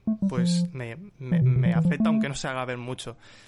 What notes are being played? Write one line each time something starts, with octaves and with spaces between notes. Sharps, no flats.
A3
G3
F3
F3
E3
B2
C3
C3
F3
E3
F3
A3